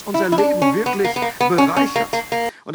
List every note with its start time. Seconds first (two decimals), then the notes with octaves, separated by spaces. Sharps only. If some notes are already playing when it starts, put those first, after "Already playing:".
0.14 E4
0.32 E4
0.38 D4
0.62 C#4
0.86 B3
1.05 A#3
1.16 B3
1.22 A#3
1.41 B3
1.58 C#4
1.76 C#4
1.96 A#3
2.13 A#3
2.32 A#3